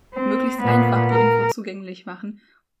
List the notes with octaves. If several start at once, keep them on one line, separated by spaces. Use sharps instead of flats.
C4
A#2 B3
A#4